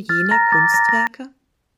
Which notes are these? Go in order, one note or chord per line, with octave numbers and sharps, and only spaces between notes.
F6 A6
A#5 A#6
D6 A6
A#5 A#6
A#6